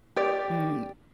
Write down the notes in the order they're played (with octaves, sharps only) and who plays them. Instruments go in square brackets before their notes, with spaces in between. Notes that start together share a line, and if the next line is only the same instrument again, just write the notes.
[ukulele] G4 D5